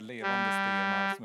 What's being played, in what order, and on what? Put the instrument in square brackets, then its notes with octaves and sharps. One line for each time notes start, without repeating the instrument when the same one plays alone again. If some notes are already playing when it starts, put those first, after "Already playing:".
[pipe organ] G3